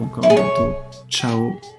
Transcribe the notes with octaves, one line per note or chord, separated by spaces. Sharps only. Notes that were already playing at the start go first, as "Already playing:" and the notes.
E4
G#4
C#5